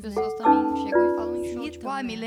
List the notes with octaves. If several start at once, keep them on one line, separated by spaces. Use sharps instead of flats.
A4 F#5
C#4 D#4 B4 A5 D6 E6
F4 B4 D5